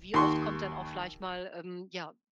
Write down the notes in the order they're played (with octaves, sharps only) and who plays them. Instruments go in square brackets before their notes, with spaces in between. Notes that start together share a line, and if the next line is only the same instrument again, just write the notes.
[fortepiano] D#2 C6 C#6